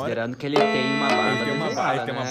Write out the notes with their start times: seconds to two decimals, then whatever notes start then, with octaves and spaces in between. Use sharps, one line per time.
0.56 A3 G#4 B4 F5 B6
1.09 D#4 F#4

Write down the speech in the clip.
Considerando que ele tem uma barba Ele tem uma, desenhada, ele tem uma né?